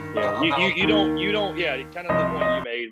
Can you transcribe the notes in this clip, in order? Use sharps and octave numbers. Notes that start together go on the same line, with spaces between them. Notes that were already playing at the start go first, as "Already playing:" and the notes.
Already playing: G2 D#3
D#5
D#2 D#3
C2 C3 F3 D#5
D#5